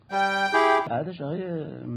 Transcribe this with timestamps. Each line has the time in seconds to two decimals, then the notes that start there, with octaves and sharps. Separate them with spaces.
0.11 G3 G5
0.53 E4 G4 G#4